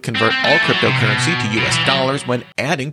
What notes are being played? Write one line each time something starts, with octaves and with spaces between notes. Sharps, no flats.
C4
C4
A3
E3
F#3
C3
B2
B2
F#3
E3
F#3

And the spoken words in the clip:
convert all cryptocurrency to US dollars when adding